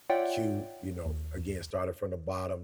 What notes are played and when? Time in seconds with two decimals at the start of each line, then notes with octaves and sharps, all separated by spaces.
0.09 F4 C#5 D5 E5 F#5 G5
1.06 D#2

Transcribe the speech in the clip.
Q. You know, again, started from the bottom.